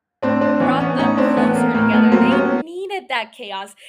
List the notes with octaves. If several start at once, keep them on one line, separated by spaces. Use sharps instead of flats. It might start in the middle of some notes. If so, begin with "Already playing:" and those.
A2 C4 D4
C4 D4
E3 B3 C#4
B3 C#4
A2 C#4 D#4
C4 D4
E3 A3 B3
A#3
A2 A#3
A3 B3
F#3 A#3 C4
B3 C#4